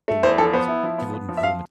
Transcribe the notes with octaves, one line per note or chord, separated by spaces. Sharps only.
A3
E2 C5
F3 A4
B3 C5
E4
F3
B3
B3
F3
E5
F3 F5